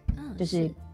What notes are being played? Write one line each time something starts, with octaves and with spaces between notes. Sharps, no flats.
D3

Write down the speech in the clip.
嗯，就是。